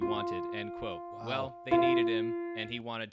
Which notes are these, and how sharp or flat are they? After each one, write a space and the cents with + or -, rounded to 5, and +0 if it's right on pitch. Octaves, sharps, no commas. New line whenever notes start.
F4 -10
F4 -30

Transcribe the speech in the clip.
wanted. End quote. Wow. Well, they needed him and he wanted